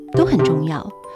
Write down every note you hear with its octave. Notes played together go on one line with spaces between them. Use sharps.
C3
C3